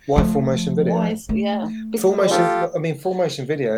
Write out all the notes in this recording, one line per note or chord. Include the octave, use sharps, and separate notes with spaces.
F3 A3
A3
F4 G4 A4